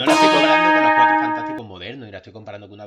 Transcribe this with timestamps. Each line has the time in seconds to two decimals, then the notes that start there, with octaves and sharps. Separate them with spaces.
0.07 D#4 G#5